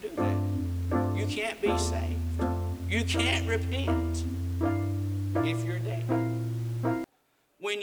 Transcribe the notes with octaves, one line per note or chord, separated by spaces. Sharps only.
G2 A3 C4 F4 A4 D5
F2
G2 A3 C4 F4 A4 D5
E2 A3 C4 F4 A4 D5
F2 A3 C4 F4 A4 D5
F2
E4 A#4 D5 F5
E2 E4 A#4 D5 F5
F2
G2 E4 A#4 D5 F5
A#2 E4 A#4 D5 F5
C4 E4 A#4 F5
C4 E4 A#4 F5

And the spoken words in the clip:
do that. You can't be saved. You can't repent if you're dead. When